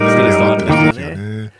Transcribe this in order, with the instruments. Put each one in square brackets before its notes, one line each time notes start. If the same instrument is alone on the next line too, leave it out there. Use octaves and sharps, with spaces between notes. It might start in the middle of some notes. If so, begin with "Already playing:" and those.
Already playing: [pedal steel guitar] G3 D#4 A#4
D#3 A#3 D#4 A#4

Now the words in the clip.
トレス溜まる感じがね。